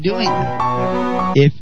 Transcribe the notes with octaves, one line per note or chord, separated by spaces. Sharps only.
F#3
B2 G5 B5
B2
B2 A5 C#6
F#3
B3
F#3
C#6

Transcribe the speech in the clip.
doing that? If